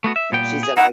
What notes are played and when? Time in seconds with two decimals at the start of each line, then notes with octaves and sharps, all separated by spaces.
0.04 A3 B3 F#4
0.16 E5
0.32 A#2 B3 G5
0.63 G#4
0.77 D#4 E4 F#5